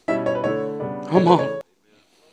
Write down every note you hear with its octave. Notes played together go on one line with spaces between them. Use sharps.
B2 G3 C#4 E4 E5
C#5
B4
D3 A3 E4 C#5
C#3 G3 B3 D4
C#3 E3 A3 D4 C#5
B4
C#5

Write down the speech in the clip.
Come on.